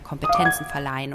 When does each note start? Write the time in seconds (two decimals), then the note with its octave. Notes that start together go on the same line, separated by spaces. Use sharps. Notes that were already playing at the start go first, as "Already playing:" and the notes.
0.24 D#6
0.29 F5
0.35 D6
0.40 F#5
0.45 G#6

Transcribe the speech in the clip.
Kompetenzen verleihen